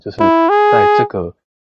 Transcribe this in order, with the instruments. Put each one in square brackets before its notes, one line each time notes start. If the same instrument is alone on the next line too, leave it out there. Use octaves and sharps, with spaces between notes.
[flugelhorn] E4
G#4